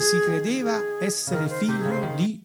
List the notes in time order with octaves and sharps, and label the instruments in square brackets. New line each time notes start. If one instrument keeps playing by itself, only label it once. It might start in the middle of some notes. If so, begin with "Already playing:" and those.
Already playing: [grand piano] F3 [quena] G#4
[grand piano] D#3
[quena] G#4
[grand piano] C#3
[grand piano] D#3 [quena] A#4
[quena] C5
[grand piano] C3 [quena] G4
[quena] G#4
[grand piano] C#3
[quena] C5
[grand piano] D#3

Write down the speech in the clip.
si credeva essere figlio di